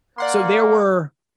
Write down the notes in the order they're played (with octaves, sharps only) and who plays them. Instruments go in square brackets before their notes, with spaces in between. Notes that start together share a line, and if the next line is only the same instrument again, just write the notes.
[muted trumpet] A#3 [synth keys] D5 F#5 C6